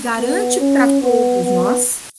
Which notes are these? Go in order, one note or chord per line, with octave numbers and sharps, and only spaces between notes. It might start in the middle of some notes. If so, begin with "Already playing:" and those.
B3
C#4
B3
B3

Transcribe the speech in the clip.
garante para todos nós,